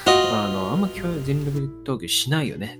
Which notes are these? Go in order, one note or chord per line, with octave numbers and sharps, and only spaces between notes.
F4 F#4 D#5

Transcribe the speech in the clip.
あの、あんま全力投球しないよね。